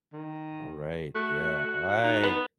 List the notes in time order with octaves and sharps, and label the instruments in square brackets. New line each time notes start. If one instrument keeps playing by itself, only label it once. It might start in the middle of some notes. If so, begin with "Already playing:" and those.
[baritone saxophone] D#3
[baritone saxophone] A3 [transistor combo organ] F#4
[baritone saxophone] D#4
[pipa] B3